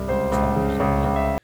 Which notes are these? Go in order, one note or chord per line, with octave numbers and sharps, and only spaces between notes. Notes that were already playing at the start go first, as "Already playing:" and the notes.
Already playing: C2
C#2 C5
C#2
C#3
C#2 C#5
C#2
E5